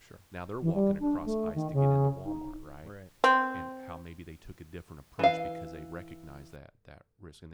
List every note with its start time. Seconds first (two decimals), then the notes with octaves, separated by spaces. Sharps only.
0.61 E3
0.74 G3
0.99 D4
1.24 A3
1.54 D#3
1.72 C#3
2.25 D#4
3.24 C4
5.19 E3 F5